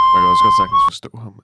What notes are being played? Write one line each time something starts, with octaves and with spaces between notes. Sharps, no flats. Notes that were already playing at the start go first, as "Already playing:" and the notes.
Already playing: C6
C#6